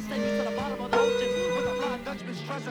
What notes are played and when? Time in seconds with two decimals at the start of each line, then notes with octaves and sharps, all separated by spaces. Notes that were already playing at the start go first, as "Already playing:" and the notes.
0.13 G#3 A#4 D5
0.93 A#4 B4 D#6